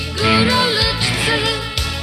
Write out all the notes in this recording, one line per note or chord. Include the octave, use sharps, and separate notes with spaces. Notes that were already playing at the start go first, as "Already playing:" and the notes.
A2
B2
D3